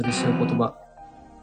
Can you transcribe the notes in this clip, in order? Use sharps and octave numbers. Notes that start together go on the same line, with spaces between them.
E3 F#3 B3 C4 G4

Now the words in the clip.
嬉しいお言葉。